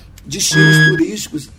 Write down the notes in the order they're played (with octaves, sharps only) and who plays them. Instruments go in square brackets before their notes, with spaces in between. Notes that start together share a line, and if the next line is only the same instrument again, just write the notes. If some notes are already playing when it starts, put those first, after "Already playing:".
[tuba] D#3 [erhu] G#6